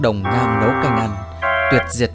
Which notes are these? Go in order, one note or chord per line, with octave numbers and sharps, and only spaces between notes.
A#2 C4 G4 C#6
C#5 E5 F5 G5 C6